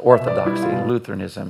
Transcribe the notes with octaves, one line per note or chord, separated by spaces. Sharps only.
E5
B2
D5
G3 E4
F4
B2